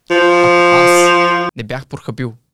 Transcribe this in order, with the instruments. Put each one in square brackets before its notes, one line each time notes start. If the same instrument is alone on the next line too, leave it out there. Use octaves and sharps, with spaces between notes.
[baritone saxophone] F3